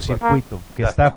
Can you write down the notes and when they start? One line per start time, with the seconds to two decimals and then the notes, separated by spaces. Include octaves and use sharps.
0.23 A#3